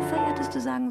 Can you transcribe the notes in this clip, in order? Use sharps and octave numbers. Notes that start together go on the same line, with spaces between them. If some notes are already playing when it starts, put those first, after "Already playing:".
Already playing: F#2 D3 F3
A5